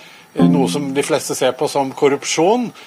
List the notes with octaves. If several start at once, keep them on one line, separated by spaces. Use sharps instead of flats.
F3 C4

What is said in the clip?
noe som de fleste ser på som korrupsjon.